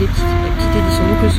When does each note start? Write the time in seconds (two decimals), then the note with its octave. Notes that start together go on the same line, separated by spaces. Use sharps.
0.19 F4
0.56 E4